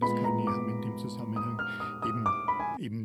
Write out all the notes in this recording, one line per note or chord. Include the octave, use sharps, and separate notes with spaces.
A#2 G#3 B3 B5
A#5
D6
D#6
F6
D#6
D#6
D6
B5
G#5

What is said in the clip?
des Karl Neham in dem Zusammenhang eben eben